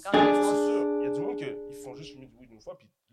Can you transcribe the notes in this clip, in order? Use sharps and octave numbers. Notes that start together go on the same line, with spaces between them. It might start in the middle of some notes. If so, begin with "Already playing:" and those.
D4 G#4